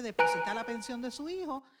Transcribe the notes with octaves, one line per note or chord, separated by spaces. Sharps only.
B4 G#5 A#5 F#6 D7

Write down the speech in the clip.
deposita la pensión de su hijo,